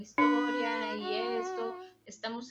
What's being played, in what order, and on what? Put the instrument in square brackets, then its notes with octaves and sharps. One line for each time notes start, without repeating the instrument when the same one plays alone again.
[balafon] D4 [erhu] B4
[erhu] F#4